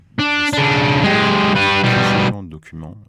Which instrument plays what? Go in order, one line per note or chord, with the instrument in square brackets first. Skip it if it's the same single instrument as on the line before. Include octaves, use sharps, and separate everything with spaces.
[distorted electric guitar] D4
C#3 D4
G#3 G4
G3 B4
B2 G3